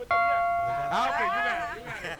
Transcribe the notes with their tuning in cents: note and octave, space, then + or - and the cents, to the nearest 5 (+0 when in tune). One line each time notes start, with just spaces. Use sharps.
F5 -15 C#6 +5